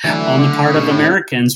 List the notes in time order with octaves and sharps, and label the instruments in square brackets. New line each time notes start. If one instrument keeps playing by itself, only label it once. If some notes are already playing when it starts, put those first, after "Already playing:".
[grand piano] D3 F#3 A3 D4 [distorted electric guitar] E3
[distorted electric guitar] D3
C#3
[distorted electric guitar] B2 [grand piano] D3 A3 C#4 G4
[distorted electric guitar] A2